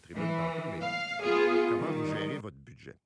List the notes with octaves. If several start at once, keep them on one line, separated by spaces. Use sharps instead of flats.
E3
F5
B3 F4 G#4
D#3 G3